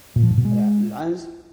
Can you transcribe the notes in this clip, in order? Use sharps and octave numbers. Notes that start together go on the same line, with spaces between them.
A#2
F3
G#2
B2
G#3